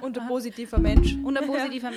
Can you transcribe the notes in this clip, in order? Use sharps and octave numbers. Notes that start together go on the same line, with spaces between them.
E4
C#4
F4
C#4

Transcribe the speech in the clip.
Und ein positiver Mensch. Und ein positiver ja.